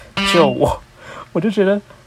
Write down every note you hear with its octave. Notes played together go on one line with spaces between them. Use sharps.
G3